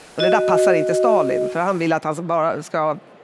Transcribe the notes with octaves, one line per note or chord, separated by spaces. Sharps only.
F#4 D#5